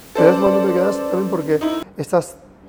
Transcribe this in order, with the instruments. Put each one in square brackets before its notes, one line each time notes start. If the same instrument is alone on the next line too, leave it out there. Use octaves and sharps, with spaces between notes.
[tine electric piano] C#4 B4 [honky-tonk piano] A4 C5 D5
[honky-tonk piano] D#4 E4